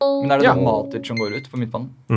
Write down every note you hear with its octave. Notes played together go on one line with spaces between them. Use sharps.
C#4
C7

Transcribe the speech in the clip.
Men er det Ja. da Matic som går ut på midtbanen?